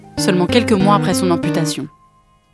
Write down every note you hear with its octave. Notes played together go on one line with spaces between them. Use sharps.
D#3 D4
G2 C4
C4
D#3 B3
G2 C4
D#3 D4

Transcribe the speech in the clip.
seulement quelques mois après son amputation.